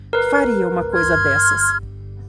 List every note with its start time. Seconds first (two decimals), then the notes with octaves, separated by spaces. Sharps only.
0.13 A#4 B4
0.93 C6 F6 G#6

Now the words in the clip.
faria uma coisa dessas.